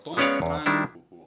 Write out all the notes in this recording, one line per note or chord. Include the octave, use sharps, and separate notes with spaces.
G#3 B3 C#4 C#5 D5 F5
E2
D#3 G3 D4 E4